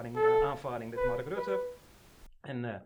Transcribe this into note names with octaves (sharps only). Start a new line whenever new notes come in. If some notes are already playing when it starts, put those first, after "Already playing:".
A4
B4
B4